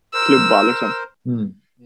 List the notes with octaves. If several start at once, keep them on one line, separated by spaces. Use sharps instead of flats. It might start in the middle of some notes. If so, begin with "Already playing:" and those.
A#4 C5 E6